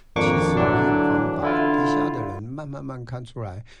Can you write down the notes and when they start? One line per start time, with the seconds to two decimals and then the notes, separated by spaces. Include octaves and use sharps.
0.16 G#1 F2 A#3 D4 C#6 D6
0.57 D3 E3 F#3 D4
1.42 D3 E4 F4